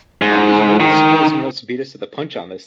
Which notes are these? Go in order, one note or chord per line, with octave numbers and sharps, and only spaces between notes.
G#2
D#3